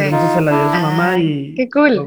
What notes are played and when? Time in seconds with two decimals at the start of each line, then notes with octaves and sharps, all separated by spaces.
0.12 D#4 F4
0.50 D4 E4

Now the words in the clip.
Entonces se la dio su ah, mamá y qué cool.